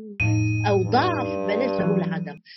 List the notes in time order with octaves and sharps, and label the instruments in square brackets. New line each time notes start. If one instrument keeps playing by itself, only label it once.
[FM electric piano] F2 A2 D#4 [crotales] D#7
[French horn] G2
[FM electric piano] E3 F#3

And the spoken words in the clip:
أو ضعف بلاش أقول عدم